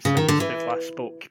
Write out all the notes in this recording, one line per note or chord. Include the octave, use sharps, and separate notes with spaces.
C#3
D#3
D3
E3